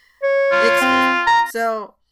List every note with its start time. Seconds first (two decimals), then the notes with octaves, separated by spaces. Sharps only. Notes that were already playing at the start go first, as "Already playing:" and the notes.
0.23 C#5
0.52 F4
0.81 C4
1.27 A#5